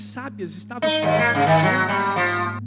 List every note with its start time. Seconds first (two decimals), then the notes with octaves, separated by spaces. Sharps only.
0.82 D#4
1.02 D#2
1.19 A#3
1.35 C#3
1.47 D#3
1.63 F#3
1.89 G3
2.16 F3